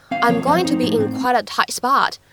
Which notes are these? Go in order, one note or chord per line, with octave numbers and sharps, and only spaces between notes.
C4 F5
F3 C#5
C4 C5
D#4
A2
C4